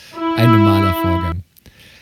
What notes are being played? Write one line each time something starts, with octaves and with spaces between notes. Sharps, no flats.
E4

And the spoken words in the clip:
ein normaler Vorgang.